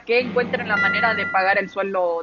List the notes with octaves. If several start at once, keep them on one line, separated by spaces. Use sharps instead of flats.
G2 F3
F6 B6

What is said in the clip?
que encuentren la manera de pagar el sueldo